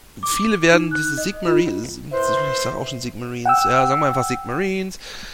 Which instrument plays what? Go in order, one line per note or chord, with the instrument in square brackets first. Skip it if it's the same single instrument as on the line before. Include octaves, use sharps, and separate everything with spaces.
[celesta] D6
D#4
F#6
D#5
F4
[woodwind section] E4 B4 C5
[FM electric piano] F#5 G5 E6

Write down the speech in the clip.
viele werden diese Sigmarines, ich sage auch schon Sigmarines, ja, sagen wir einfach Sigmarines,